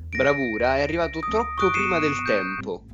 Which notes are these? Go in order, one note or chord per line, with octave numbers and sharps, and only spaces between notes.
A#6 D7
D#6
C#6 D#6 F#6 D7
C7 C#7 D#7 E7
G6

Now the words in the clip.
bravura è arrivato troppo prima del tempo.